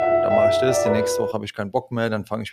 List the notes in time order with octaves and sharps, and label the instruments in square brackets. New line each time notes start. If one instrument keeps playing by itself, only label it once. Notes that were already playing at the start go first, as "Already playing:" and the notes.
Already playing: [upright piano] E5 F#5
E5
D5
B4